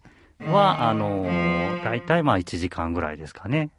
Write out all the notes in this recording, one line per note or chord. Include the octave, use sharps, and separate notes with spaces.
D#3
F3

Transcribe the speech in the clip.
は、あのー、だいたいまあ1時間ぐらいですかね。